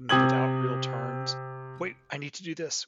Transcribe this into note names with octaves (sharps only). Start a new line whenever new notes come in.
C3 D#6 G#6 F#7